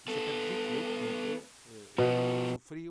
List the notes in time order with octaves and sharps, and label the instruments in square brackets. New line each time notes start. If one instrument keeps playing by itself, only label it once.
[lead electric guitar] B3 A4
[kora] B2 [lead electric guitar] F3 B3